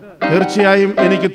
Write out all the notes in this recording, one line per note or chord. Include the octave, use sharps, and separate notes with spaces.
G3 C4 D#4 F5
F#5
G#5
G3 C4 D#4 E5